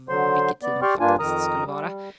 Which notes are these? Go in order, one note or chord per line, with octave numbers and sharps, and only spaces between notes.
D3 F#3 C5 C6
B3 D5
G4 D5 G5 C6 C#6 F6
G2 A#3 D4 F4 G#5
F2 D#3 A#4 A#5 D#6
G3